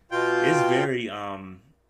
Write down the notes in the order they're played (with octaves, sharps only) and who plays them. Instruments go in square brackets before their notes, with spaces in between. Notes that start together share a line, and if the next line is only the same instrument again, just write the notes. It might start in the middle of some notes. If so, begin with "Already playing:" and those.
[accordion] B2 F4 G5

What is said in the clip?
it's very um,